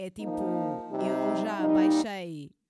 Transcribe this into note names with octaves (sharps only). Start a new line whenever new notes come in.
F3 A#3 D#4
C3 G3 D#4
A#2 G3 D#4